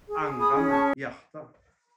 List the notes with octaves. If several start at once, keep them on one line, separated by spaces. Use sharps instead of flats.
G#4
B5 D#6
C#4
A5 C#6